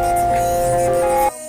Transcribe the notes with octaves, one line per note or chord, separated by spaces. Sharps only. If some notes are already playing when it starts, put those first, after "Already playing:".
Already playing: A#2 G#3 C4 F4 G4 F5 G5
A#2 F3 C4
F4 F5
G4 G5
G#4 G#5